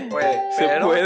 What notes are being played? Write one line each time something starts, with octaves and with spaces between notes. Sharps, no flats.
C5
G4
G4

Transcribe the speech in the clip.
Se puede. Se pero puede.